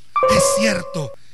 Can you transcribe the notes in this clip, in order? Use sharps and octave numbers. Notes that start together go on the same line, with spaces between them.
D6
C5
C6
C#5